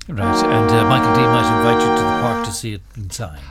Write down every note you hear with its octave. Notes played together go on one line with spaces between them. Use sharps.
D#3 F#3 A#3 G5